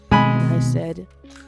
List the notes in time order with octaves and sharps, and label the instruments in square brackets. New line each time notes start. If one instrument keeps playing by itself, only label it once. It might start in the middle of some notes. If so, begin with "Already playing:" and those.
[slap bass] B2 D#3 C4 [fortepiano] G#3 G#5 B5